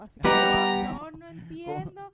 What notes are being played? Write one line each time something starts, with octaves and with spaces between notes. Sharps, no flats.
G3 B3 D#4 G4 B4 A#5